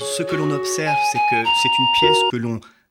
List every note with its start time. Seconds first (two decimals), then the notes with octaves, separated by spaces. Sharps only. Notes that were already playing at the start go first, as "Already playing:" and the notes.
Already playing: G#4 C#5
0.28 F#4
0.86 G#5
1.14 G#5
1.44 A#5
2.02 F#4 A#4